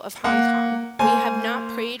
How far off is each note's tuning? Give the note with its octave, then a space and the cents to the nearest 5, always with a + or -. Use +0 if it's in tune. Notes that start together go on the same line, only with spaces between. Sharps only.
A#3 +0 F#5 +0
A#3 -35 C5 +0 G#5 +0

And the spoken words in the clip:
of Hong Kong. We have not prayed